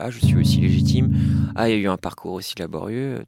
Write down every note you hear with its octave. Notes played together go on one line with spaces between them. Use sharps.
F2 A2 C#3 G3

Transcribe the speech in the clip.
Ah, je suis aussi légitime. Ah, il y a eu un parcours aussi laborieux.